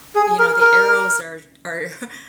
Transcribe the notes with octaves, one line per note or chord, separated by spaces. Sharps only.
G#4
A#4
A#4